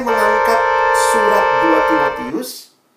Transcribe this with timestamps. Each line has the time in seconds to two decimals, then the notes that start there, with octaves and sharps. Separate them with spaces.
0.07 A4 A#4 C5 D5